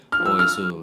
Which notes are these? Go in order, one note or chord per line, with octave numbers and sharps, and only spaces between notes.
F6
F3
E6
F6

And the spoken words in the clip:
o esa